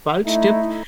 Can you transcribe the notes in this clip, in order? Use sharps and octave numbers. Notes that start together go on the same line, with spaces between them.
A3 D#4 E4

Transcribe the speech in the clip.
Wald stirbt,